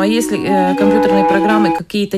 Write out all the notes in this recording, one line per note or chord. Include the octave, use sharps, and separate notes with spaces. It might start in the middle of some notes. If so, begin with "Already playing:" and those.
Already playing: D#4
F#4
C#4 G#5
D4
C#4
D4 B4
D#4 G#5
E4
B4
E4